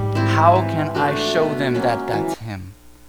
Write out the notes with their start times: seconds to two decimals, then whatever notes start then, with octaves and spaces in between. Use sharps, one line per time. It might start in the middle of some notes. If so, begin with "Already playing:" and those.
Already playing: G#2 G3
0.15 C4 E4
0.56 E3
0.95 A3 D4 F#4
1.35 B2
1.74 F#3 A#3 C#4
2.13 E3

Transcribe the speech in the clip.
How can I show them that that's Him?